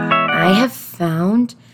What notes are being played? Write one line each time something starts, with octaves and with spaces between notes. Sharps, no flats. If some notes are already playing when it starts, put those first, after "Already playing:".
Already playing: E3 G#3 B3
C#5 E5
D5 F#5